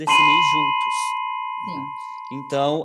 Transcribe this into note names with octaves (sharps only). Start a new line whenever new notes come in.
A5 B5 C6 C7 D#7 F#7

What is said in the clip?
esse MEI juntos. Sim. Então,